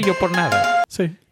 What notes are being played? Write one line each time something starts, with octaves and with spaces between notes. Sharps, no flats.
C5
G#5
F5
F5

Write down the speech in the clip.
Sí, yo por nada. Sí.